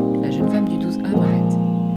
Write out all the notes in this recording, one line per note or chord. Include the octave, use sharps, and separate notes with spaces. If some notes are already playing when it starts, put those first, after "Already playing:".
Already playing: A#2 G3 C4 D#4
G#3 C4 D#4
A#2 F3 G#3